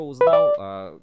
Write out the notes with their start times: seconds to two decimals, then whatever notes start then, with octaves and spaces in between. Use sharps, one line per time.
0.21 B4
0.27 E5
0.33 D5